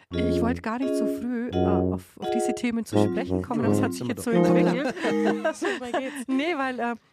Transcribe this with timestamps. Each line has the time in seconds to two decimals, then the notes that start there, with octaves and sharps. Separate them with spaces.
0.12 F2 C#4 F4 G#4 D#5
0.82 C#4 F4 G#4 D#5
1.52 F#2 F4 G#4 D#5 F#5
2.22 F4 G#4 D#5 F#5
2.93 G#2 F#3 C4 F4
3.28 F#2
3.63 G#2 F#3 C4 F4
4.33 F3 G#3 D#4 A#4
5.04 G#3 D#4 A#4